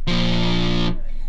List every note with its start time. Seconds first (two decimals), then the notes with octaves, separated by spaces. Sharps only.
0.07 A#2 F3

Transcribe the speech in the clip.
Menurut Ale sendiri gimana nih?